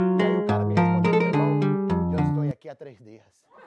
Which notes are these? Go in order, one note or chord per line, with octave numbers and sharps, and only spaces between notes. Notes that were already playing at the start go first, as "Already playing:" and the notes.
Already playing: F#3 F4
G#3
G#2
F3 A#4
G#3 A#4
A4
A#4
D3 G#4
G3
F2
D3